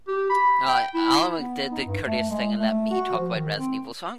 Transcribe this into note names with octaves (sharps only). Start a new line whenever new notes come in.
G4
B5
G5
E4
B3
D#4
G2
A3
G#3
A3
F#4
F3
D#3
C4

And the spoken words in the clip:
Uh, Alan did the courteous thing and let me talk about Resident Evil, so I'm